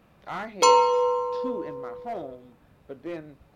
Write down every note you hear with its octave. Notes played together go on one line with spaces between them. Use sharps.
B4 A#5 C6